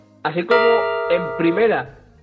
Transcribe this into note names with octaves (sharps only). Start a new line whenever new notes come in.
G#4 A#4 E5 A#5 D6 F6